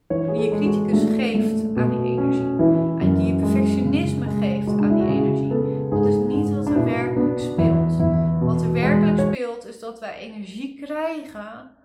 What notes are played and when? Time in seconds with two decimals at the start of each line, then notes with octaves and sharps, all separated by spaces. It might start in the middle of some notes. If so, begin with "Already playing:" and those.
0.10 E3 C#5
0.28 G#4
0.38 A4
0.52 G#3
0.65 F#4
0.93 A3 D4
1.35 A3
1.76 B2
2.18 C#4
2.59 E3 E4
3.01 F#2
3.43 G#3
3.84 C#3
4.26 G#3
4.67 G#3 F#4
4.80 D4
4.90 E4
5.00 F#4
5.09 C#3 G#4
5.51 B3 A4
5.92 G#2 G#4
6.33 G#2
6.67 D4
6.75 B2 E4
7.16 B3 D4
7.58 E2 E4
8.00 E2 E4
8.41 B2
8.83 G#3
9.18 C#5